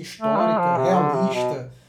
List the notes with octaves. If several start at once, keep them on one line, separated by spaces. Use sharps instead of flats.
A3
G3
A3
F3
C3
D3
C3
B2